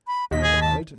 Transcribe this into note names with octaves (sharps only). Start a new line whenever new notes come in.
B5
D#2 D#5 B6
G#4
A5